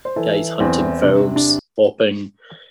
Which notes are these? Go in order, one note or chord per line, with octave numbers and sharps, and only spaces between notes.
C5
E3 A4
E2 C4
C3 D4
D4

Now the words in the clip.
guys hunting fouls, flopping.